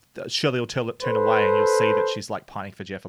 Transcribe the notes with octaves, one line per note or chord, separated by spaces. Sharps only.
A4 B4 C5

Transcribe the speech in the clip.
Shirley will tell, turn away, and you'll see that she's like pining for Jeff a